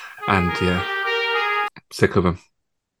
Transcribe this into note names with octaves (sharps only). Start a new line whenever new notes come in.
G#4
A#4
G4
A#4
G#4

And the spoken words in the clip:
and yeah, sick of them.